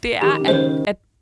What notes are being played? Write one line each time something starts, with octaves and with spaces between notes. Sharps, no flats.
D#3 G4
C#3
D#3 C5